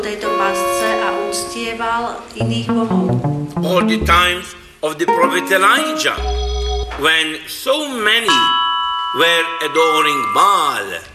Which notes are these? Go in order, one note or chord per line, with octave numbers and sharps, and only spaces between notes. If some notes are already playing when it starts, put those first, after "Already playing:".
F4 C#5
A#2
A#3
F#3
B2
D3
F3
A3
D2
A#4
C#4
D#4
B1 G#4 F#5
B5 C#6 E6 G#6 F#7
D6 C7